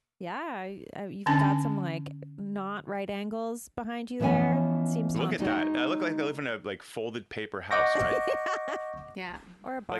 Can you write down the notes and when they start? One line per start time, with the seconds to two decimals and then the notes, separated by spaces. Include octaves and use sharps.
1.26 D3 C#4 D4 G#5 A5
4.20 B2 E3 F3 B3 C#4 G#5
5.39 G#3 D#4 F#4
7.71 D#5 F#5 C#6 D6 G6 A#6